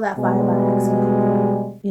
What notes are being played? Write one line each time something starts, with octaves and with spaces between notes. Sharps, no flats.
B2 G3 G#3